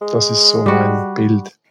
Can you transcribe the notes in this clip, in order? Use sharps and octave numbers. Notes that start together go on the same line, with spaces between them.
G#3
G3 F#4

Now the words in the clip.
Das ist so mein Bild.